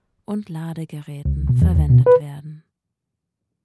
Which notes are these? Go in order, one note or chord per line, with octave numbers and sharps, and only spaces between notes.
C#2
B2
E2
D2
B2
B4